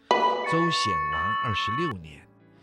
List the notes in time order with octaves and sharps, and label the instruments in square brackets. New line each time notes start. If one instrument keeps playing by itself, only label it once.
[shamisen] B4
[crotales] C#6 A6 C#7
E6 A6 F#7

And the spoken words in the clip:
周显王二十六年、